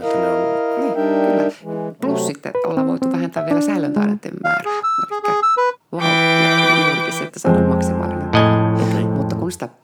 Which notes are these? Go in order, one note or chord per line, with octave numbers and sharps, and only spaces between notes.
E4 A#4 D#5 F5
G3 D4 D#4 A#4 E5 G5
E3 G#3
C3 F#3 A3
B4
C4
C4
E5
D4
G#3
F5
G#4
E6
G#4
G#4
E6
B4
E3 B4 G5 D6
F2 G#3 C4
A2 D#5 G#5